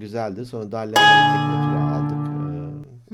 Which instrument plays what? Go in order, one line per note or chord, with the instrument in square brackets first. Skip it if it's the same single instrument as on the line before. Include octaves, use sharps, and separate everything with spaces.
[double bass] A#2 D3 [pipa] G#4